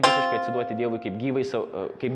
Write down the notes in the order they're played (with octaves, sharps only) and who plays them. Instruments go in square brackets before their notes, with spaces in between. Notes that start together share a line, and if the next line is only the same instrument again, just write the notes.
[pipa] C4 F4